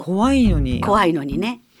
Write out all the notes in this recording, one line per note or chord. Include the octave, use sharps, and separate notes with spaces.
D2
A1 D3
F#2 E3
A#3
G3 A#3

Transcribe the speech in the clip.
怖いのに。怖いのにね。